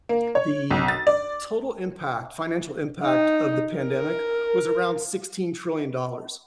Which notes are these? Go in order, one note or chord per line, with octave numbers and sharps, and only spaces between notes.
A#3
C#5
B1
A6
D5
D#4
A#4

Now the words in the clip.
the total impact, financial impact of the pandemic was around $16 trillion.